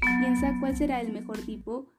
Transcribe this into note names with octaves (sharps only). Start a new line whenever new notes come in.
F#3 B3